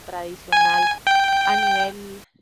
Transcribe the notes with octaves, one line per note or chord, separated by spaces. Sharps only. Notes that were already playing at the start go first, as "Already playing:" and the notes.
G#5
G5